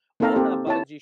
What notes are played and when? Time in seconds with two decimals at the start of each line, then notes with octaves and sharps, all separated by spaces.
0.20 A#3 C4 D#4 A4 F5 A#5
0.35 C4 G4 A4 C5
0.67 E4 C#5 A5